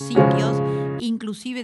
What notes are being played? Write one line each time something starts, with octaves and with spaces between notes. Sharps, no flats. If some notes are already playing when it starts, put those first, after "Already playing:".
Already playing: C#3 C#4
C#3 F3 G#3 C#4 F#4